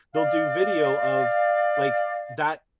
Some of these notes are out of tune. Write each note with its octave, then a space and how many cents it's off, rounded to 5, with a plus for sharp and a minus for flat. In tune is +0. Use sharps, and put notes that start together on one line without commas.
D5 +25 F5 +0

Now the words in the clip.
They'll do video of like that